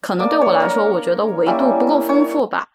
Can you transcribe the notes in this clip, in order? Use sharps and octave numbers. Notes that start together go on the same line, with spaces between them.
A#3 D4 D5
C#5
A#4
G3 A#3 C#4 E4
C#5